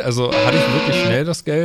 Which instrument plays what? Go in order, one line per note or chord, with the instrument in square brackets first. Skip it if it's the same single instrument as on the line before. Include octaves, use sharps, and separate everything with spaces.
[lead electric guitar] D#4 B4 [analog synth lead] C#5
[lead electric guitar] A3 B3
F3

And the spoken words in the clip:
Also hatte ich wirklich schnell das Geld.